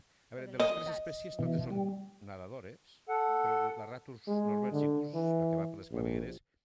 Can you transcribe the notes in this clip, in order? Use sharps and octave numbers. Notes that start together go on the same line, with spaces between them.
D#5
B2 E3
G3
A4 F#5
G#3
D3
E3
A#1